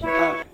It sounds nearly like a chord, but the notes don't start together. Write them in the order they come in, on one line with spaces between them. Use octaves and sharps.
E4 B4 C#5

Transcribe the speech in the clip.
嗯，